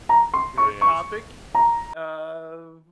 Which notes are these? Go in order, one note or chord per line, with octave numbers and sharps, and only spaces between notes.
A#5
C6
C#6
C#6
A#5